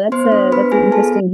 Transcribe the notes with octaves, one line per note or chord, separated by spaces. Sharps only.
B3 C5 C6
D4
B3 B4 B5
F4 G#4 G#5
B3 A4 A5